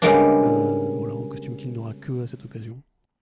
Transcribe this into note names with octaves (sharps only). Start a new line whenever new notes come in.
C#3 G3 G#3 A#3 B3 D4